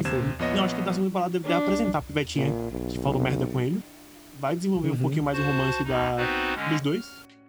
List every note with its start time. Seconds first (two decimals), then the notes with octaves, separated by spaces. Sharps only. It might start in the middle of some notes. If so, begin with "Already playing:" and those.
0.05 D#2 C3 C5 G#6 E7
0.39 A#1 F3 B3 C#5 D#5 A#6
1.44 D4
2.35 A#2
2.72 B1
5.33 F#4 C5 A5
5.84 D2 D#4
6.17 B3 C4 D#4 F#4 B4 C5
6.55 D3 G#3 C#4
6.86 F6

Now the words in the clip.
que. assim. Não, acho que na segunda temporada deve, deve apresentar a pivetinha que falou merda com ele. Vai desenvolver um Uhum. pouquinho mais o romance da, dos dois.